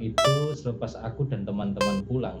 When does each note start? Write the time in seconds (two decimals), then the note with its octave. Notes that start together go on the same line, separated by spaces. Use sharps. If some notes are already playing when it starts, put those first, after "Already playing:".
0.18 E5
0.25 D5
1.81 C5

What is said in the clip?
itu selepas aku dan teman-teman pulang